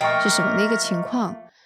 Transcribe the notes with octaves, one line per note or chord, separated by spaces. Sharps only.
F3 A3 A#3 A#4 D#5 G5 A#5 C#6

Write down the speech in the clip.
是什么的一个情况。